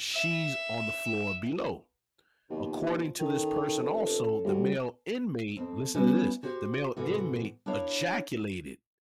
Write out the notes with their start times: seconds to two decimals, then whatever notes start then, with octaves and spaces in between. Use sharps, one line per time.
0.15 E5
2.50 D#2 B2 F3
3.19 D#3 A3 C#4 A4
3.80 F1
4.45 D2 G3
5.57 F2 C4
5.95 G3 B3 C#4 E4 F#4 B4
6.43 F#4 G4 C5
6.97 G#2 C3 E3 A3 F#4
7.66 D4 E4 A#4 C#5 F5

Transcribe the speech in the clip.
she's on the floor below. According to this person, also, the male inmate, listen to this the male inmate ejaculated.